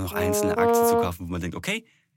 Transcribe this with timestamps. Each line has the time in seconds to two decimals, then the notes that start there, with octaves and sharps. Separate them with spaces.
0.14 G#3
0.57 A#3